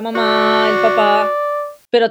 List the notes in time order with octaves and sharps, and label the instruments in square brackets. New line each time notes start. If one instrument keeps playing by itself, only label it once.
[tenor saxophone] F#4 [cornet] D5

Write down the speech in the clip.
mamá, el papá, pero